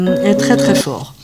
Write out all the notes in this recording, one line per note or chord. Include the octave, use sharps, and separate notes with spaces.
B3 C#5
C#3
C#5
B3 D5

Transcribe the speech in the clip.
très très fort.